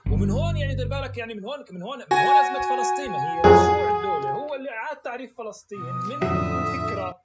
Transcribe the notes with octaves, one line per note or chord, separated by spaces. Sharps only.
G1
F#4 G#5 A#6
F2 A2 F#3 G#4
B2 D#6
F2 A2 D3 F#3 E5